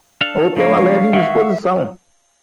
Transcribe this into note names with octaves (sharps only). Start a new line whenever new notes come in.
D4 A4 F5
C#3 F3 G#3 A#3 B3 D4 C#5 F5
D#3 E3 E5 F#5 C#6 E6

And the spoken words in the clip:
ou tem uma leve indisposição,